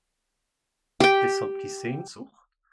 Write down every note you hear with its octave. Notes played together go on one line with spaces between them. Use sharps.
G4 G5